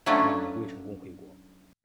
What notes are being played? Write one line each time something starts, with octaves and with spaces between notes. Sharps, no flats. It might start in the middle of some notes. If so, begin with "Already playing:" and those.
F#3 A3 C#4 D4 E4 F4